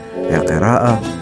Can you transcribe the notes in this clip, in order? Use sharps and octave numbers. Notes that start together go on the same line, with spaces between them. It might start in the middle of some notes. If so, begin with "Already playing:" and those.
F#2 G#4 C5